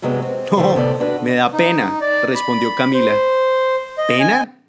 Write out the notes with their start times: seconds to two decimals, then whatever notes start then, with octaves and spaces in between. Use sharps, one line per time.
0.02 G2 C3 F#3 G#3 B3
0.22 C4
0.57 D3 D#3 A3 F4 C5
0.74 A2 C3 B3 A4 D5
1.00 D4 F#4 B4
1.53 D#4
2.01 D5
2.35 B5
2.94 C5
3.98 D#5
4.20 G#5